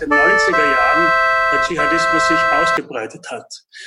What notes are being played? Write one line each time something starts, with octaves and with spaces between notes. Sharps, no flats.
A4 D5
C5 E5
C5 E5